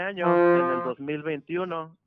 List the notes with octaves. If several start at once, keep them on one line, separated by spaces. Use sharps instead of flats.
F3